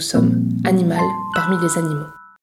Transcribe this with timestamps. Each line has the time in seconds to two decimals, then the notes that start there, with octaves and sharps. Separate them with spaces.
0.14 A#2 F3 G3 A#3 C4
0.65 G3
0.96 A5 C6
1.34 B5 E6 F#6